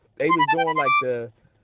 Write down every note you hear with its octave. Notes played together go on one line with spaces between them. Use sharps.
C6
B5
A5
G5
B5
C6
D6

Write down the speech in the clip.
they was doing like the,